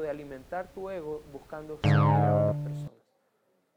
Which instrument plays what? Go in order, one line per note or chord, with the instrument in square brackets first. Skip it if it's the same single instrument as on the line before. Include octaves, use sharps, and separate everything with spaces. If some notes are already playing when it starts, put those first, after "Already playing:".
[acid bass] G#2 [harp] D3 F5 C#7